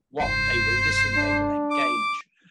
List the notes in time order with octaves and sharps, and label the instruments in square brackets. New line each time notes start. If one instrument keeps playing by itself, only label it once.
[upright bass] F1 G2 [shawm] C5
[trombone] D4
[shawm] D6